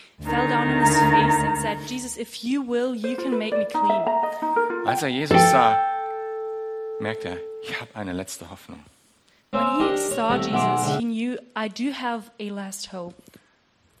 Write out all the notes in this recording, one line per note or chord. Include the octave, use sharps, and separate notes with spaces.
D2 D#3 A#5
C5
F4
B4
D5
D#4
E5
A#5
D#5
D#4
A#4
F4
G5
A4 G5
C4 C#4 C5 C#5 E5
D4 D#4 G4 A#4 D#5
C#5
C2 A2 A3 A#5
B1 G#3 B3 E4 C6 D6
C#2 D3